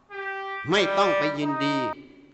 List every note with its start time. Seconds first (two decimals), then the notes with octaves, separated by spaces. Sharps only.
0.12 G4
0.69 G3
1.41 D#4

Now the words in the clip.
ไม่ต้องไปยินดี